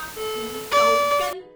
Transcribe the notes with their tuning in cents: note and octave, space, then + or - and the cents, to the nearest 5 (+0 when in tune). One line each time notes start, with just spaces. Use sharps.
A4 -25
D5 -25